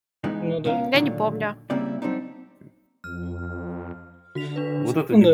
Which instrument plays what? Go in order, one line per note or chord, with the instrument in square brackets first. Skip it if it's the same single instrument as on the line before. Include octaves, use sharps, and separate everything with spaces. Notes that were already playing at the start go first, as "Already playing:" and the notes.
[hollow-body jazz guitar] E3 G#3 B3 D#4
C#2 B2 C#4 A#4 F5
A#2 D3 D#3 F#3 G#3 A#3
C#3 G3 A#3 C4 E4 D5
F#3 G3 C4 D4 D#4
[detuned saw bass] F2 [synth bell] F6
[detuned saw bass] D3 [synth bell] F#4 B6 F7
[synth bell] D4 B4